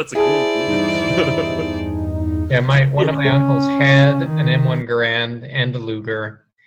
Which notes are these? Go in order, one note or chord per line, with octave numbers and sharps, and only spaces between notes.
E4 G#4 C5 D5 A5
E2 G2 D#4
C#4
D#3